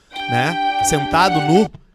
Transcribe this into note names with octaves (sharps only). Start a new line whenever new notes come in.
D4 G4 G5
F#5